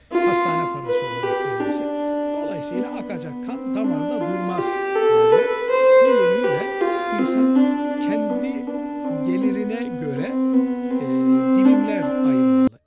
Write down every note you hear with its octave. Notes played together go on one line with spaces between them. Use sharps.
F4
B4
G4
D4
B3
B3
C4
D4
F4
G4
A4
B4
C5
B4
G4
F4
C4
D4
D4
B3
D4
C4
B3
C4
B3
C4
C4
D4
C4